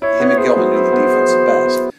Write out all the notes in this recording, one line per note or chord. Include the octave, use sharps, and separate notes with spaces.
E4 C#5
B3
C#5
G#4 C5
F#3
E4
B3
G#4
F#3
E4
B3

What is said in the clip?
Him and Gilman knew the defense the best.